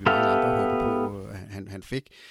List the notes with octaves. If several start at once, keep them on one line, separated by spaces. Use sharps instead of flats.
B3 G4 A4 E5 F5